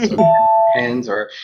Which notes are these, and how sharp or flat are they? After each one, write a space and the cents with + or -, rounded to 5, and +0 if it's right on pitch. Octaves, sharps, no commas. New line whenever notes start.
E5 +30 A5 +0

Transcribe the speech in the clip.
So pens or,